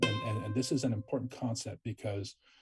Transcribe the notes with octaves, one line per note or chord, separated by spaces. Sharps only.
C5